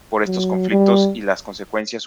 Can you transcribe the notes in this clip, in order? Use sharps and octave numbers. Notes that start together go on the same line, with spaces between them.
F#3
G3